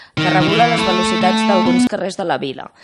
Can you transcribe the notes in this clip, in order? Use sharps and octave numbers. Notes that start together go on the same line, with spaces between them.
D#3
D#3
E3
A3
A3
B3